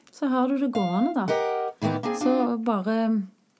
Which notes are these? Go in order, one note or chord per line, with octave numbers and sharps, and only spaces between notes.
F5
G4 A#4 D#5 F#5
A2 D#3 E3 A#3 B3
A#3 C4 D4 G#4
D4 F4 F#4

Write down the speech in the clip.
Så har du det gående, da. Så bare